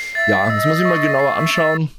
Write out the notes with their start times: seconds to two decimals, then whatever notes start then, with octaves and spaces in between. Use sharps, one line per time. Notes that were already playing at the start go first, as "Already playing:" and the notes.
Already playing: C7
0.15 E5 A6
0.50 D#5 E6
0.85 C#6
1.20 F5 C7
1.37 E5
1.54 E5 A6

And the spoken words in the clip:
Ja, muss man sich mal genauer anschauen.